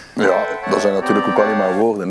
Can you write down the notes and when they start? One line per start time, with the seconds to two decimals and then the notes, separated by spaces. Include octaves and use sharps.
0.21 A4 B4 C5 E5 F#5 G5
0.62 C#5 E5 F#5 A5
1.02 B3 C4 G4 D5 G5 A#5
1.36 G4 C#5 F5 F#5 A5